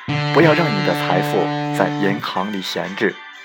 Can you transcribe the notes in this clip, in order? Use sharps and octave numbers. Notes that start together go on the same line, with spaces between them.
D3
D3